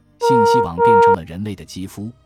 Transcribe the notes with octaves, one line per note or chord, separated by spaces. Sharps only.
A#4
A#4